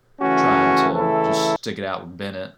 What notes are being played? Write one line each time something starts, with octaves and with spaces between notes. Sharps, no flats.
C#3 E3 A3 C#4 F#4
E4 A4